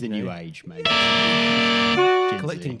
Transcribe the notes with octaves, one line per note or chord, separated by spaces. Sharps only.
A#3 D5 E5
F#4